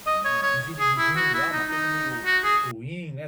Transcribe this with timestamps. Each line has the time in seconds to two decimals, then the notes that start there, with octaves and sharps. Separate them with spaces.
0.06 D#5
0.25 C#5
0.43 C#5
0.79 G#4
0.98 E4
1.16 F#4
1.34 E4
1.52 D#4
1.70 D#4
2.25 F#4
2.44 G#4